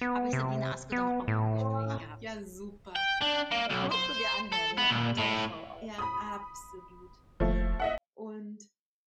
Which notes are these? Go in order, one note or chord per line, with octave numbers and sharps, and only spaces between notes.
B3
C3
B3
A2
G5
D4
A#3
B1
C5
A4
B3
A#2
A2
B5 D#6
F1 F3 A3
D#5 E5 F#5